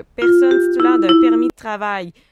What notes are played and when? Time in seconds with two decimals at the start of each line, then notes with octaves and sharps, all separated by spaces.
0.22 F4
0.51 G4
0.80 E4
1.09 E4